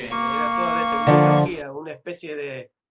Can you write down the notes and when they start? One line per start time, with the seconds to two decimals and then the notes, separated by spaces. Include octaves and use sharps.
0.11 A#3 C#6
1.07 D3 F3